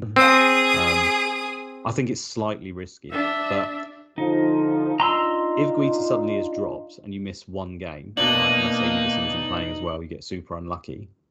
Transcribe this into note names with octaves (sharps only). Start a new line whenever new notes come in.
C4 G#4 D#6
D4 E5
D3 F3 D#4
D4 D#4 F4 A#5 C6 E6
B2 A#3 D4 D#4 F#7